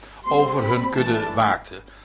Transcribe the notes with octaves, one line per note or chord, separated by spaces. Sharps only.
G3 C4 C6
B5
E3 A3 D4 A5